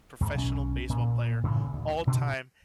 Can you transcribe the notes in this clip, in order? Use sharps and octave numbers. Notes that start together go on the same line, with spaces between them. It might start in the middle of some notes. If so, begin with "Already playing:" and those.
D#2 G#2
B1 C#4
A#2
A2 C#3 E3
D2
B2 D4